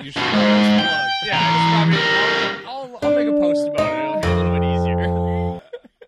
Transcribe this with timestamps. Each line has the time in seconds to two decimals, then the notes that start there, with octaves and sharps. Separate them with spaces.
0.17 G2 B2
0.33 G#2
0.79 G5
1.33 E3 A#5
1.93 G3 A#4
3.02 D4
3.78 D#4
4.23 F2